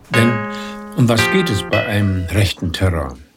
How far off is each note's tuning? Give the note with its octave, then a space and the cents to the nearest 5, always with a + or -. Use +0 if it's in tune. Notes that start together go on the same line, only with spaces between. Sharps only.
G#3 +0 C#5 -25
F3 +0 G4 +0 C5 -5
B4 +0 E5 -35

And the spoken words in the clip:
Denn um was geht es bei einem rechten Terror?